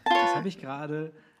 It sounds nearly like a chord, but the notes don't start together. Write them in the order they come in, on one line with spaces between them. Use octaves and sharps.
A5 F4 C#5 B4